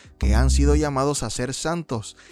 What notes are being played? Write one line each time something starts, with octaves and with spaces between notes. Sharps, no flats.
C2